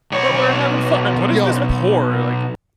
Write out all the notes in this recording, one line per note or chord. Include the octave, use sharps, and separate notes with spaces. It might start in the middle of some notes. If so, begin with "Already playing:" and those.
B1 C#5